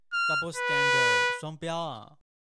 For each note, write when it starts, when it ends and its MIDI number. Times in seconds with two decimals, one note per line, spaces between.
0.13 0.41 89
0.56 1.38 71